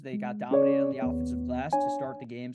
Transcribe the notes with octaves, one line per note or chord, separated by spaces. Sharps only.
G#3
C#4 G#4 C#5 D5
D#2 B3
D4 C#5 G#5